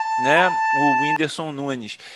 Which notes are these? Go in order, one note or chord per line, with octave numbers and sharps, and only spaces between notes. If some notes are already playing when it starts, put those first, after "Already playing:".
Already playing: A5
B5
A5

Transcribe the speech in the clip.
né? O Whindersson Nunes.